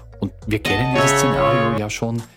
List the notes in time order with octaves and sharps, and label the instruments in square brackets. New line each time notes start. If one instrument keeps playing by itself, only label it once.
[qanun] D#5 F#5 A5
[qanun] C#3 E5 [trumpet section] C#5
[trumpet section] F4 G#4 C#5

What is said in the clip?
Und wir kennen dieses Szenario ja schon.